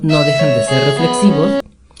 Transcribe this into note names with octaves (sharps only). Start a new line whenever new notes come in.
E5
C#5
G#4
B3
C#4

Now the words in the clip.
no dejan de ser reflexivos